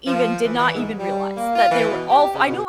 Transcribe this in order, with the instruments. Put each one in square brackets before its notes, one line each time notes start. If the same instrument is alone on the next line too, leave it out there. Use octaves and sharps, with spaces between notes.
[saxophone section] F3
E3
E3
G#2
G3
A#3
F4
E3
B2
G4
C#3
B2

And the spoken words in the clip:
even did not even realize that they were all. I knew it